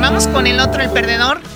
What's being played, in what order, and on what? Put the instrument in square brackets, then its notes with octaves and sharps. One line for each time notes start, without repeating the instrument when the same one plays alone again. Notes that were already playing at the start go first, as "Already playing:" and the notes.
Already playing: [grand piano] D2 F3
A3
G3
D2
G3